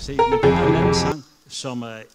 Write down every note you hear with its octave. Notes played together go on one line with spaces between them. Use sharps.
A#4
A4
F2 G#4
C3 E3
F2